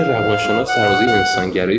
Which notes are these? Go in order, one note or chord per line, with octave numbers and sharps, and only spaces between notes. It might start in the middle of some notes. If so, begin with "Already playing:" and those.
Already playing: F5
F#5
F#5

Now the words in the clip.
روانشناس حوزه انسانگرایی